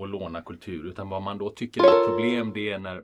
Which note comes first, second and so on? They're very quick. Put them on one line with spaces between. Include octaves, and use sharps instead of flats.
F4 C#5 A4 A#4